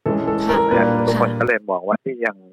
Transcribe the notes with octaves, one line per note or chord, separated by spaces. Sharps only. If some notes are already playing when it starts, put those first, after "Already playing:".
E3 G#3 C#4 A4
A4
A#4
A#2 G3 A#3 D4 B4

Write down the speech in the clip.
ค่ะถูกไหมฮะทุกคนก็เลยมองว่าที่ยัง